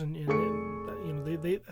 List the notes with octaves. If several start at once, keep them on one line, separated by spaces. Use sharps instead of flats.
F1 G#4 A4 C#6 C#7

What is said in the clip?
and and then you know they, they I